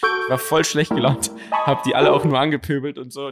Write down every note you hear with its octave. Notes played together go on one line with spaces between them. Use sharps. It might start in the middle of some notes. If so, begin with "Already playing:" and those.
F#4 A4 C#6 G6 D7
G3 A3 E4 A#4
D#5 G#5 A5 B5 C#6 D#6
D4 F#4 G4 A4 A#4